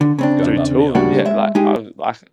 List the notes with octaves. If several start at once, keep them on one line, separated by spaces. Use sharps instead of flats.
D3
C#3 C4 D4
A2 C#3 G3 A#3 D4 F#4
G#3 E5
G#3 D#4 G4 G#4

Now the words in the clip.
gone do two of them. Yeah, like I was like,